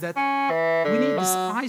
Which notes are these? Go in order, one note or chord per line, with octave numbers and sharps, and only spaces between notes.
C#4
E3
D3
F#3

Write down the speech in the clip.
that we need this eye